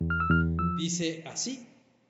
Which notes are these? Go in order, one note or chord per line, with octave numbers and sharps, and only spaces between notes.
E2
F6
E6
E2 F6
F3 E6